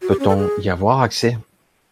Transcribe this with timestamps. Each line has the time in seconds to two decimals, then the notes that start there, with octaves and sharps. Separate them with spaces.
0.02 F#4
0.11 G4
0.19 C#4
0.28 A4
0.37 G#4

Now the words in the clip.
Peut-on y avoir accès?